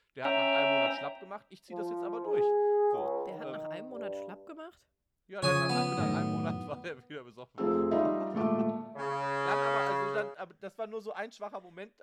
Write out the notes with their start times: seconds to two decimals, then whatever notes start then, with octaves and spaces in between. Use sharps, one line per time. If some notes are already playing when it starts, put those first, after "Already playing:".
0.25 C#4 E5 G5 A#5
1.70 F3
2.24 G#4
2.92 C#2
3.28 D#3
3.88 G2
5.42 C#3 F3 C#5 G#5 D#6
5.69 B3
5.97 F#2 A2 D#3
7.58 F1 F3 C4 G#4 E6
7.91 G3 D#4 F4 D#5 E5
8.33 G#1 A#2 A3 D6
8.96 C#3